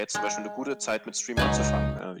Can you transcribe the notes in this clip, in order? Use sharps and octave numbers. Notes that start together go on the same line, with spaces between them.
G#3
C#2 F#3 D#4 B4 G#5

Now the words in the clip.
jetzt zum Beispiel eine gute Zeit mit Stream anzufangen. Äh,